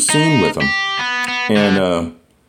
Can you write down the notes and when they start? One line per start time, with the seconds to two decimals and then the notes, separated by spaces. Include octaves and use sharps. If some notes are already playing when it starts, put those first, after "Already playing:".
0.10 D#4
0.62 G4
0.99 B3
1.28 B3
1.57 D3